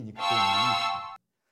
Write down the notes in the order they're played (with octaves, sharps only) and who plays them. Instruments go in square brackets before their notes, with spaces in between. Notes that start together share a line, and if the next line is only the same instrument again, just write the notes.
[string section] F5 G5 A5 C6 C#6 E6